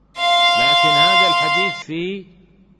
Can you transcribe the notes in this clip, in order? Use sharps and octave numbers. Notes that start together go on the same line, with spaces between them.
F5 C6